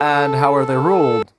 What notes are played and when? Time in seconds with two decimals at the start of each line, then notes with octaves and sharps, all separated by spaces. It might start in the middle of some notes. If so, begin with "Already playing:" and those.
Already playing: A4
0.53 A4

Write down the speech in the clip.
and how are they ruled?